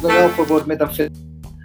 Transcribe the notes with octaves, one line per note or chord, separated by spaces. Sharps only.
D3 A3 A4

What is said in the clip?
cagado fue por metanfetamina.